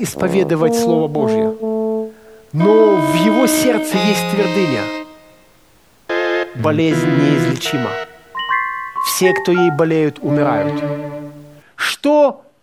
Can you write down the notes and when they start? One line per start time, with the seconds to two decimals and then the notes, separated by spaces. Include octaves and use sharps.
0.14 C#2
0.60 A#3
1.17 A3
1.62 A3
2.60 D#4 E4
3.92 F3 G#3 D#6
4.37 D#4 C5
6.09 F4 A4 C5 D#5 G#5
6.59 A2
6.91 D#3 E3 B3 E4 F4
7.65 A#4 E5 F#5
8.35 C6 A#6 F#7
8.49 C6 C#6 G6 A6 B6 C7
8.96 C6 C#6
9.21 G4 G#5 A#6
9.36 A5
9.55 F#5 A5 F6
10.23 D3 D4